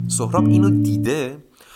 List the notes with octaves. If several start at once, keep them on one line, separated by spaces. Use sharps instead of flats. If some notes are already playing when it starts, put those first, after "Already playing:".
Already playing: A#2 F3
A2 A3 D4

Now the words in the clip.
سهراب اینو دیده